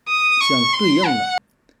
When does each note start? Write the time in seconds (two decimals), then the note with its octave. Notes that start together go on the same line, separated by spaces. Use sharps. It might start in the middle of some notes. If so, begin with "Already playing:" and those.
0.09 D#6
0.41 C#6
0.73 C6
1.06 F#5